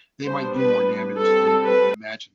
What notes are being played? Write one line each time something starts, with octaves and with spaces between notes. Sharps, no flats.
G3 B3 D4 C5
B4
G3 C4 A4
B4